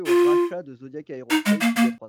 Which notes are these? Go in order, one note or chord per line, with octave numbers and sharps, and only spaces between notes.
F4
D#4
G#3
A#3
A#3